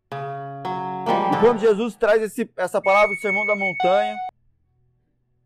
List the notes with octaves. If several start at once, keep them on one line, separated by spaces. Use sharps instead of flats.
C#3
F#3
F3 G3 G#3 A#3
G#2 D3 A4
C#7
F#5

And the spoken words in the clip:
E quando Jesus traz esse, essa palavra do Sermão da Montanha,